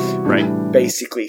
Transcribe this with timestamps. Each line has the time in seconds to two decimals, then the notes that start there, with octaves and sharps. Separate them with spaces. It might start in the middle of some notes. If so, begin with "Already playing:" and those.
Already playing: C3 E3 G3 B3 E4 F#4
0.25 A2 E3 G3 D4 G4